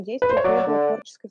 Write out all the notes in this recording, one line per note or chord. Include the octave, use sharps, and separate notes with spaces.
B4
C5
C#5
F#3 D5
D3